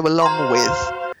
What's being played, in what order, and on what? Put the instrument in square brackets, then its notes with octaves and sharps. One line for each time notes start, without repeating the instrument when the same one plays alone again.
[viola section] F#4 C5 F5 [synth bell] A#5 C6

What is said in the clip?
along with,